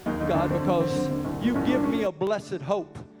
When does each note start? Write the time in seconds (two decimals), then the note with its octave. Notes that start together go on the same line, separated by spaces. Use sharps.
0.06 D#2 D#4
0.20 D3 D#4
0.35 D3 D4
0.50 D3 C4
0.65 D3
0.80 D3 C4
0.95 D3
1.10 D#2
1.25 C2
1.41 A#2
1.54 C2 C#4
1.68 A#2 D4
1.83 C#4